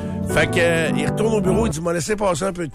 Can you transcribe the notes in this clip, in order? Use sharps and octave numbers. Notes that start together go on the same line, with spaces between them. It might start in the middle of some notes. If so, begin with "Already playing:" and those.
Already playing: G1 F#2 D3 A3
A1 A2 E3 B3 F#4
D3 G3 B3
C#2 C#3 E3 A3